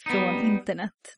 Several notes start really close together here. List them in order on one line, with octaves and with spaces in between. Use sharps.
D#4 B3 G3